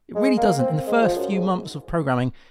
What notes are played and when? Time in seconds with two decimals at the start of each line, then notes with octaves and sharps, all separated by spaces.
0.15 G#3
0.37 A#3
0.58 C4
0.87 G#3
1.01 F3
1.15 F#2
1.30 G#2